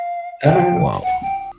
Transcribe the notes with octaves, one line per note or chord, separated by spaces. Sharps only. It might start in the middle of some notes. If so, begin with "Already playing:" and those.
Already playing: F5
G5
F#5
G5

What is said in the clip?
wow.